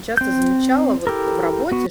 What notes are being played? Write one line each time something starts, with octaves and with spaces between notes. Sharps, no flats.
C4 G6
E4 G4 A4 A#4
B3 F#4